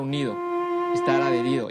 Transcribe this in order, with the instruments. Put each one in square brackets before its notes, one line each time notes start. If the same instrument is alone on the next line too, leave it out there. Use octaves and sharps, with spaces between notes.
[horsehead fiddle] F4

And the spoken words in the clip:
unido, estar adherido.